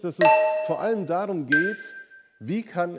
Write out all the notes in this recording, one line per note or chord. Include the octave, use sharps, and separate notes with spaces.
D#5 A5
G6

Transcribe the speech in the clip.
dass es vor allem darum geht, wie kann